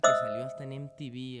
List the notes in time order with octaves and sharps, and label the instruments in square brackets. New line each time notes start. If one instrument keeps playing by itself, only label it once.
[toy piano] C5 D#5 E5 D#6 E6